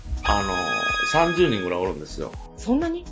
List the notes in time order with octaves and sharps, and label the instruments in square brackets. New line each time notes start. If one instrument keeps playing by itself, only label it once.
[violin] D#6 G#6